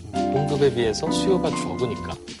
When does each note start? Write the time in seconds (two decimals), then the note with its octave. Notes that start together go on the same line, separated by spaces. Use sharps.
0.13 C3 G3 D4 F4 F5
0.36 G5
1.06 C3 F3 B3 D4 B5
1.53 C6